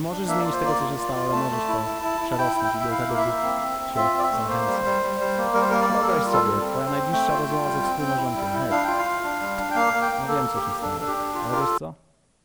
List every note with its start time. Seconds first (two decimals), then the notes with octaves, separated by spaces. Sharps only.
0.11 D4
0.28 A#3 E5
0.41 F4 D5
0.52 C5
0.62 A#3 D5
0.80 F4
0.98 F4
1.15 F4
1.32 A3 A5
1.50 A3
1.68 E4
1.85 E4
2.03 E4
2.21 E4
2.32 A5
2.38 E4 G5
2.56 E4
2.64 G5
2.74 E4
2.81 E5
2.90 E4 F5
3.08 A#3
3.13 F5
3.18 E5
3.26 A#3
3.43 C4
3.61 C4
3.79 C4
3.96 F4 E5
4.13 C4 D5
4.23 E5
4.31 A3
4.49 A#3 C5
4.66 G3
4.84 G3
5.02 G3
5.20 G3
5.37 A#3
5.54 G3 A#4
5.62 C5
5.70 A#3 A#4
5.81 D5
5.89 A#3
6.02 A4
6.07 G3 A#4
6.25 F4
6.33 A4
6.42 G3
6.60 C4 A4
6.78 C4
6.87 C5
6.95 C4
7.12 A3 G5
7.31 F4
7.48 F4
7.65 G3
7.83 C4
8.00 C4
8.18 E4
8.36 G3
8.53 E4
8.71 D4 F5
8.84 F4 G5
8.98 F5
9.05 F4
9.24 D4
9.40 G3
9.59 D4
9.71 G5
9.75 A#3 F5
9.93 A#3
10.02 G5
10.11 A#3
10.28 A#3 A4
10.46 A#3
10.56 G4
10.63 A#3
10.81 D4 A4
10.99 D4 A4
11.08 G4
11.17 D4
11.34 F4 G4
11.51 F4 A#4
11.61 A4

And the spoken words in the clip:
możesz zmienić tego, co się stało, ale możesz to przerosnąć i do tego Bóg cię zachęca. Wyobraź sobie, twoja najbliższa rozmowa ze współmarzonkiem. Hej, no wiem, co się stało, ale wiesz co?